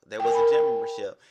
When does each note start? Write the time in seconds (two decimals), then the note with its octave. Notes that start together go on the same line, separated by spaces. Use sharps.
0.20 G5
0.25 A#4
0.30 G#5
0.35 B5
0.40 A#4